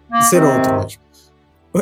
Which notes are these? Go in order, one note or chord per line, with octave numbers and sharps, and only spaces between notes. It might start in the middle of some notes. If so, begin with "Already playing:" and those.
A#3
C3 D#3 C4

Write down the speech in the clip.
ser outro, mas